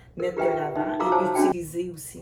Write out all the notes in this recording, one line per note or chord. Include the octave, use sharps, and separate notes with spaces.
A#4
F4 G4 B4 E5 G5
D#4 E5
F4 F#4 F5 A#5 D6 E6
C5 C#5 A5
C#4 D4 F#4 E5 G5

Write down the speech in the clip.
mettre de l'avant et utiliser aussi.